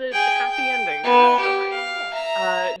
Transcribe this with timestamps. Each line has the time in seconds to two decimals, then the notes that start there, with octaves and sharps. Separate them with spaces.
0.12 G#4 G5
0.51 G5
1.04 B3
1.39 G4
1.71 F5
2.12 E5 A#5